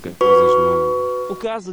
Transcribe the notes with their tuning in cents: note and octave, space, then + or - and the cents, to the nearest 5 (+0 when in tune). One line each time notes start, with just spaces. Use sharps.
F#4 +0 B4 +15 C#6 +25